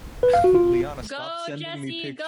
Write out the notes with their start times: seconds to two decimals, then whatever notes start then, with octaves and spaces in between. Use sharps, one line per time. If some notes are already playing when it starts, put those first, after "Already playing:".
0.23 B4
0.34 F5
0.44 F#4
0.55 F4